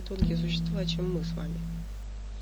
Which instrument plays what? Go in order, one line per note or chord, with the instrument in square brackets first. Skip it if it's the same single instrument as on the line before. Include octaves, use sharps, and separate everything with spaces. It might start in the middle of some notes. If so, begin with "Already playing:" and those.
[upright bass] E3 A#3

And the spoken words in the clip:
и тонкие существа, чем мы с вами.